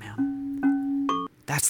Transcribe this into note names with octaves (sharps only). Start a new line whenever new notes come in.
C#4
C#4
A4 C#6